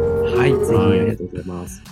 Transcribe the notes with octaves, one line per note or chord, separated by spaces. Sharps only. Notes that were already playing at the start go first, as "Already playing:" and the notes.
Already playing: F1 D#2 C#3 A#4
F#4
G#4
G#4
G#2 F#3 A#3 D#4 A#4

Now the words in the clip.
はい、ぜひはいありがとうございます。